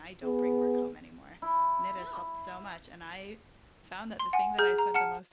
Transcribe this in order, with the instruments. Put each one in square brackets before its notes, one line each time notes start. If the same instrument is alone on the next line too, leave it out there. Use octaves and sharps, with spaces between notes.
[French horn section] B3 G#4
[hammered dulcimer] E4
[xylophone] C6
F#5 G#5
G#4 A#5 F6 G6
A#5
F#5 A5 F6 C#7